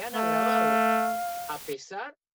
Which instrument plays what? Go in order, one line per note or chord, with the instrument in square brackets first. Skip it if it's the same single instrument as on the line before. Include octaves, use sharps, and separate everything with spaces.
[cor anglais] A3 [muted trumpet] F5